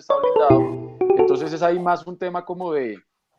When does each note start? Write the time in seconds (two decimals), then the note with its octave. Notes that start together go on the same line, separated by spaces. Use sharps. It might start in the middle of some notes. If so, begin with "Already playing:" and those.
0.10 C#5
0.24 B4
0.36 A4
0.50 B2 E4 G4
1.01 F#4
1.10 G4
1.19 F#4 A4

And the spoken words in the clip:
está blindado. Entonces es ahí más un tema como de